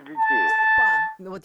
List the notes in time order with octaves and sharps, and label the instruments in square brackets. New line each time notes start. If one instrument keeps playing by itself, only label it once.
[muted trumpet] A5